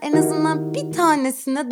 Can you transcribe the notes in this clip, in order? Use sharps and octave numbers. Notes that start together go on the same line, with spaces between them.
D#3 D#4 E4 F#4 G4 A#4